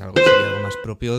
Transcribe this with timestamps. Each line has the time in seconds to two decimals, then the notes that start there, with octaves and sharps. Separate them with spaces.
0.16 C5
0.26 B4